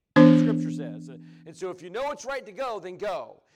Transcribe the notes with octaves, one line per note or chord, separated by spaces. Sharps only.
E3 B3 D4 C5